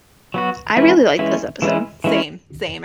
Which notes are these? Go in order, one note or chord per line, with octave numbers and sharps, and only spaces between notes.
F#3 B3 F#4
E3 G#3 C#4 E4 B4
E3 G#3 C#4 E4 B4
E3 G#3 C#4 E4 B4
E3 G#3 C#4 E4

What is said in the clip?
I really liked this episode. Same, same.